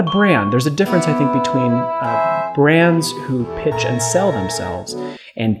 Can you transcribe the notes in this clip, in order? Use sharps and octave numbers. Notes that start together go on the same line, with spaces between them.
C#6
B3 E4 G4 B4
F2 C5 E5 G#5
B2 G4
E2 A3
A#2 A4 A#4 G#5 A#5 F6
D3 F#3 A3 B3